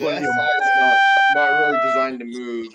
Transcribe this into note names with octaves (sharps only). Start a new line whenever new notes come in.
F#5
G5
F#5
E5